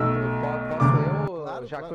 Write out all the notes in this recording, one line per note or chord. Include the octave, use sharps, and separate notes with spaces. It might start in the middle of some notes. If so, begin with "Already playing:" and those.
Already playing: B1 B2 A3 E6
E1 D2 D3 D6